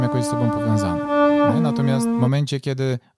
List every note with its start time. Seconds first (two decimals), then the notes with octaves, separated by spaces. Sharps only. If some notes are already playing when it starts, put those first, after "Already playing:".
Already playing: D4
1.07 D4
1.50 A#3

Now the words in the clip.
jakoś ze sobą powiązane. Nie? Natomiast w momencie, kiedy